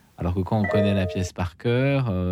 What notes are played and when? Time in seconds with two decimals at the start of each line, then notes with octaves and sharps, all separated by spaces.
0.64 F5
0.69 D#5
0.73 A4